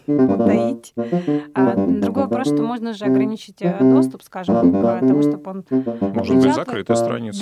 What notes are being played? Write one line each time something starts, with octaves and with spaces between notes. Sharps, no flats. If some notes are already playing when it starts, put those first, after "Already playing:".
D3
C3
G2
A#2
G2
A#2
A#2
F3
D3
C3
A#2
G2
F2
G2
G2
A#2
D3
C3
F3
C3
G2
A#2
F2
G2
A#2
C3
D3
C3
A#2
G2
A#2
C3
A#2